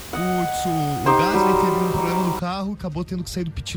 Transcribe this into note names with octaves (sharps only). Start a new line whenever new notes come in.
D#5 F#5
D#4 G4 C5 G5
F#3 G3